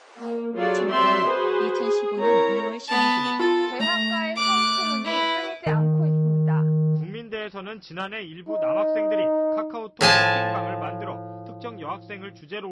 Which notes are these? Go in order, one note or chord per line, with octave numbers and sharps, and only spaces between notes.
A#3
F#3 F4 G#4 A4 C#5 D5
F#3 C4 G4 D5 E5 C6
F#4 G#4 B4 C5
G#4
C4 E4 A#4 C#5 A#5
B3 A5
F4 A4
A3 A#5
D6 F#6
E4 B4
D#3
D#4
A2 F3 G#5 A5